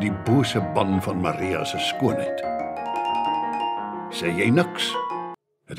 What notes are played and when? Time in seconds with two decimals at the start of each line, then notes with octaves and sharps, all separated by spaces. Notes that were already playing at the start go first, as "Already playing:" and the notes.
Already playing: D#2 D#3 D#5
0.08 F#3
0.25 D#2 F5
0.42 D#2 D#5
0.54 F5
0.59 D#3 D#5
0.76 F#3 G#5
0.92 G#4 F#5
1.09 D#3
1.26 F#3 F5
1.42 C#4
1.59 G#4 F5
1.76 D#3 F5
1.93 F#3 D#5
2.09 C#4 C#5
2.26 F4 D#5
2.43 D#2 F5
2.59 D#3 F#5
2.77 A#3 G#5
2.86 A#5
2.94 F4 G#5
3.05 D#2 A#5
3.15 G#5
3.25 D#3 A#5
3.34 G#5
3.43 A#3
3.53 G#5
3.60 F4 A#5
3.77 G#2
3.93 F3
4.11 A#3
4.27 F4
4.44 G#2
4.61 F3
4.77 A#3
4.89 C#6
4.94 B4 B5
5.10 F3 G#5